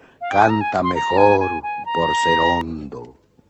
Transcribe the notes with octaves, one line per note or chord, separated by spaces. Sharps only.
F5
G5
G#5
A#5
G#5
C6
A#5
G#5
G#5
G#5
A#5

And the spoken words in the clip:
canta mejor por ser hondo